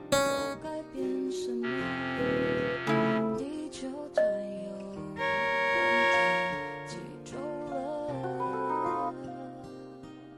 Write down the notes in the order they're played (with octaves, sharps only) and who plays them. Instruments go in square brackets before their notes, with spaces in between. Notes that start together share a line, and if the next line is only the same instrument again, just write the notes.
[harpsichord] C#4
[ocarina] F#4
[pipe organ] C3 C#4
[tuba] D#1 [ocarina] B4
[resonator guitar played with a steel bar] C#3 E4 [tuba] A3 [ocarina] A4
[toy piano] D#5
[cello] A#4 C#5
[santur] A5
F#4
B4
A4
D#4
F4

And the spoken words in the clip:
又改变什么？地球它又公转几周了。